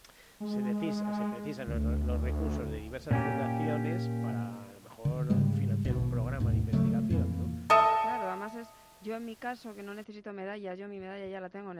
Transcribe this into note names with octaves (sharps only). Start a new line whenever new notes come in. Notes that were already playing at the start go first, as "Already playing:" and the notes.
G#3
D2
A#2 C#4 G4
D3
G#2 C#3 G3 G#3
A#1 D#2 B2
D2 G#2 B2
C#3 F#3 G#3 A3
F2 A#2 E3 A#3
A4 D#5 E5